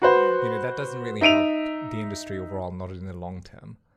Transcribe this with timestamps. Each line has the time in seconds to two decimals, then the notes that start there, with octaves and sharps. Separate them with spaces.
0.02 F#4 B4 C5
1.21 D#4 E5 D7 D#7 F7